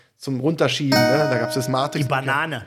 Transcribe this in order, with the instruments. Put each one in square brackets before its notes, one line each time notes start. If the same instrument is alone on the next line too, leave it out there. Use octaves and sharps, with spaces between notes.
[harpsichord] D#4 F#5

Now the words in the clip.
zum Runterschieben. Ne? Da gab es das Matrix. Die Banane.